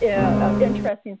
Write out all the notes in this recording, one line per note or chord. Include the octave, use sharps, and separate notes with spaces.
C#2 C3 G#3 A#3